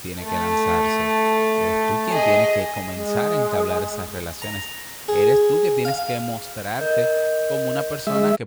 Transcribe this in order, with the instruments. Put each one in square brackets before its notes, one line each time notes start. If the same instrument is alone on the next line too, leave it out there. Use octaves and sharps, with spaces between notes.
[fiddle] A3 A4
G#4 D#5
[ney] G#3
[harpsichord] A#5
G#4
F5
[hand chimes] A#4 D#5 G6
[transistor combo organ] G#3 E5